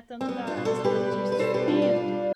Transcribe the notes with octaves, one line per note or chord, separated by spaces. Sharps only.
C4
G3 B3
D4 F4
B2
A4 C5
G3 G4 B4
G3
B4
B2 A4 C5
G4 B4
G3 D4 F4
D4 F4
G3